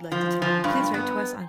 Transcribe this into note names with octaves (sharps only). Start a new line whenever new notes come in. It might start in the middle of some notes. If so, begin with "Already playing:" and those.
F3
F3
G2
B3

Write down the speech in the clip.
like to tell, please write to us on